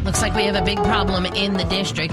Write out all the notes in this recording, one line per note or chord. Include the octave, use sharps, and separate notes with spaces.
D4 F#4
F#4 A4
F#4 A4
G#4
F#4
E4 G#4
D4 F#4
A3
G#3
E3
D3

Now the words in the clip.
Looks like we have a big problem in the district.